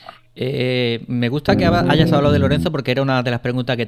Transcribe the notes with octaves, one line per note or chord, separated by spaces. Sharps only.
G#2 C3
A#1 G2
C3 F3
B2 D#3 F3 B3
F#2 B2
E2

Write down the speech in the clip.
Eh, me gusta que hayas hablado de Lorenzo porque era una de las preguntas que